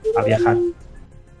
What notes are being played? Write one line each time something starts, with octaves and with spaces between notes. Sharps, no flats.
A4
A#4
C5
E5
F4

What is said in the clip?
viajar.